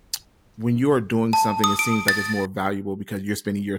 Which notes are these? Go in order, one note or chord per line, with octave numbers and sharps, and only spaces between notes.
A5
D#6
D7
A6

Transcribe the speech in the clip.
when you are doing something, it seems like it's more valuable because you're spending your